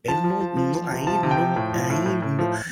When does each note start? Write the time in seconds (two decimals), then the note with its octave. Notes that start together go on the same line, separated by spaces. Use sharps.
0.08 F3 A5
0.24 F3
0.41 F3
0.57 F3
0.74 F3
0.91 C3
1.07 F3 A5
1.23 C3
1.31 G5
1.40 F3
1.56 A2
1.73 F3
1.90 A2
2.06 A2
2.22 A2
2.39 F3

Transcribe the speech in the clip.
Él no, no, ahí no, ahí no,